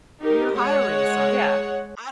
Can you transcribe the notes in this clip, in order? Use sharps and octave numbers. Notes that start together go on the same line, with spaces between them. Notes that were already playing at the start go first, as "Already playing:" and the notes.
D#4 G4 A#4
G#3 C#5 F#5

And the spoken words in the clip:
we're hiring sign. Yeah. I